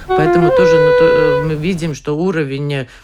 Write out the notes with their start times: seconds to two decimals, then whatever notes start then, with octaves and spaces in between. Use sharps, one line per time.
0.10 F#4
0.26 F4
0.41 F4
0.49 C5
0.58 B4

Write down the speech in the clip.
Поэтому тоже ну, то, э, мы видим, что уровень